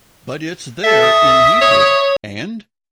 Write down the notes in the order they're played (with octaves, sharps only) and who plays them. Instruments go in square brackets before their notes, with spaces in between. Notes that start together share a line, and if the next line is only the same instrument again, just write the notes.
[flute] A4 [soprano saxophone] E5
[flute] D#6
[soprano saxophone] C#5